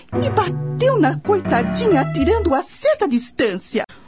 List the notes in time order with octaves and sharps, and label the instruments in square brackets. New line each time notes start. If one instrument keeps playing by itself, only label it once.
[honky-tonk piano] A1 E2 B2 [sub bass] G#2
[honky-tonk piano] B2 [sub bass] D3
[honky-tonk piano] G2
[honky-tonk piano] A#1 D#2 [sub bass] F#3
[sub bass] D#3 [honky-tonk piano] E5
[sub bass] D#2